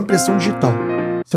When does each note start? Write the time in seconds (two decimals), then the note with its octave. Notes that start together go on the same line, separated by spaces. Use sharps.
0.10 C4 F5
0.28 A#2
0.46 A#2
0.63 A#2
0.80 F3
0.89 D#5
0.98 F3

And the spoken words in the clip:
impressão digital. Você